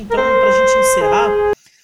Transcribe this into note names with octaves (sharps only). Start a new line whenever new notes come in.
A#4
C5
G#4